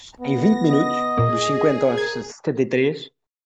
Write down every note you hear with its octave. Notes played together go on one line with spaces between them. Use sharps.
B3 A#6
D#5
A#2 A#3 G#4
A#4 G#6